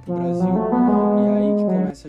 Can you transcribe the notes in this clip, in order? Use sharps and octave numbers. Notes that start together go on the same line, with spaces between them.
F3
F#3
A3
B3
G#3
F#3